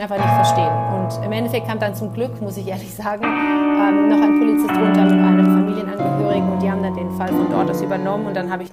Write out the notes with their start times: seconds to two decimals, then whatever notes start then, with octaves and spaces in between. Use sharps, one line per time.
0.17 A1 A#2 A3 G#5
3.23 D4 D#4 F#4 D6 G6
4.69 F#3 G3 D4 E4 F#4
5.98 C#3 C4 D#4 E4 F#4 F5
6.28 F#2 F#3 C4 E4
7.30 F3 B3 C4 D4 D#4
7.51 D3 F3 B4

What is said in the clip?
einfach nicht verstehen. Und im Endeffekt kam dann zum Glück, muss ich ehrlich sagen, ähm, noch ein Polizist runter mit einem Familienangehörigen und die haben dann den Fall von dort aus übernommen. Und dann habe ich